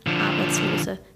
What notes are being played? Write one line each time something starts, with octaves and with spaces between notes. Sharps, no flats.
D3 F3